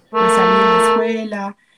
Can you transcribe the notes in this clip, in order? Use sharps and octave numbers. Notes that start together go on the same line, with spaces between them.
A3 A#4